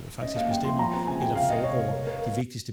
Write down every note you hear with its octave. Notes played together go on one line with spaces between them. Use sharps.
C#4 D#5
A#3 F5
A#3 G5
F3 C6
F3 A#5
C4
C#3 G#5
C#3 G5
C3 F5
C3 D#5
C3 C#5
C3
A#4
A#4
A#4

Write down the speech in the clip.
der faktisk bestemmer, eller foregår de vigtigste